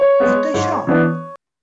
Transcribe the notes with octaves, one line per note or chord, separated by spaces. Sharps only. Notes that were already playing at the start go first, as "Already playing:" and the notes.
Already playing: C#5
G#3 B3
G#2
E3 B3 D4